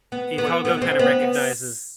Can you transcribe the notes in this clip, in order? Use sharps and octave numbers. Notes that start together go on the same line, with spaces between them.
B3
B3
B3
C4
B3